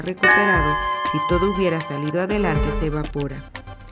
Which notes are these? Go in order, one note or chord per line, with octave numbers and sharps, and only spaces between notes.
F#4 D5 G#5 C6
G#3 A4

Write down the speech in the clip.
recuperado si todo hubiera salido adelante se evapora.